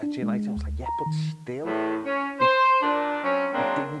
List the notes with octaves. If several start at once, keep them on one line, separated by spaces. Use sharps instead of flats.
D4
G#3
D2
A#5
D#3
E2 A2
C#4
C5
A#2 D4
F#3 C4 C#4
F#3 G#3 A#3 C4 D4